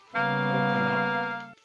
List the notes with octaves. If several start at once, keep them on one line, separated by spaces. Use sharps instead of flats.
C#3 G3 A#3 B3 F5